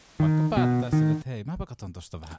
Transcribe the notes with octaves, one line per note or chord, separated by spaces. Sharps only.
D#3
B2
D#3